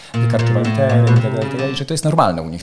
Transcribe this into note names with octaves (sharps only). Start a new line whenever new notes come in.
A#2
A#2
A2
A#2
B2
C3
C#3
D3